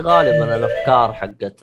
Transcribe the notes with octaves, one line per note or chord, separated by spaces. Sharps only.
D5
A#4
C5
D5
E5